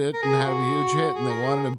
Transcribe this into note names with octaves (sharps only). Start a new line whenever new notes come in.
A#4
G#4
F4
F#4
G#4
A#4
G#4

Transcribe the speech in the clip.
it and had a huge hit, and they wanted them